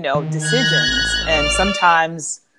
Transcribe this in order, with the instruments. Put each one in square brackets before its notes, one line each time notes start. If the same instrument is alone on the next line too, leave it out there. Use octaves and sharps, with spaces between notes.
[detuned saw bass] D#3
[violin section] F#6 G#6 A#6
[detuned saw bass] A1
[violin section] D5 F6